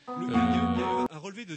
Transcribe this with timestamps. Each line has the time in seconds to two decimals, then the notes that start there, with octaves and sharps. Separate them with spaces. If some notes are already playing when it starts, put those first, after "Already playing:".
0.07 B3
0.33 F2 A#3 F#4 F#5
0.76 B2 F#3 B3